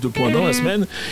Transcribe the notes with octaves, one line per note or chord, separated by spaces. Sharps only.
A4
D#4
A#3
B3